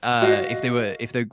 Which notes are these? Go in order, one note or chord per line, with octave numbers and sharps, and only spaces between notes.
F#4 D#5 F5